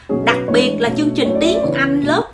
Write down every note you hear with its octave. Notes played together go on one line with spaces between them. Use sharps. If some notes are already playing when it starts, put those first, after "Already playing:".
B2 F#3 C#4 G#4
B4
A2 E3 G#3 D4 C#5
B2 A3 C#4
A2 F#3 A3 C#4 C#5
D5
E5
D5
C#3 E3 B3 C#5
B2 A3 D4